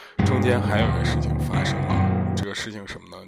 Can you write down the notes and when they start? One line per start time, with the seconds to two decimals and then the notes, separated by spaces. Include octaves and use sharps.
0.18 D#1 G2 C3 G#3
0.80 D2 A#2 D#3 F3
1.53 F#1 C2 C3
1.92 F#2 A#2 D#3 F#3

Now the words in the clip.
中间还有一个事情发生了。这个事情什么呢？